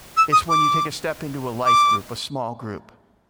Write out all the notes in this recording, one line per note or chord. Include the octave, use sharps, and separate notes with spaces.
E6
D#6
D6
D6